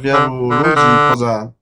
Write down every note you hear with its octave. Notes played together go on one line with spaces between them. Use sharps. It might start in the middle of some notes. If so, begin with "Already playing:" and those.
D3
D3
D#3
D3